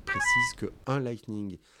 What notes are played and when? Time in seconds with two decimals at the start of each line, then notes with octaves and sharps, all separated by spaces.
0.08 G4
0.14 C#5
0.19 G#5
0.25 B5